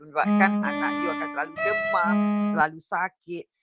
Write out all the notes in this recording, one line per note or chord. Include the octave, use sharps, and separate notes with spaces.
G#3
D4
E5
G#3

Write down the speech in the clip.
menyebabkan anak you akan selalu demam, selalu sakit